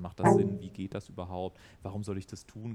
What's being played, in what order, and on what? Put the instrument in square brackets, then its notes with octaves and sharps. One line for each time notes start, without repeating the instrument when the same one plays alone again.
[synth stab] A#2 F3 G3 G#3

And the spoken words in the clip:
Macht das Sinn? Wie geht das überhaupt? Warum soll ich das tun?